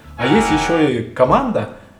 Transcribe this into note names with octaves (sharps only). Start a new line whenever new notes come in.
C#4 E4 G4 A#4 F#5 G#5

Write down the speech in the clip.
а есть еще и команда,